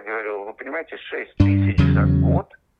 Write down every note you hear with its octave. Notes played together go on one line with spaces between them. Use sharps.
G2 D4
E2 C#3 F#3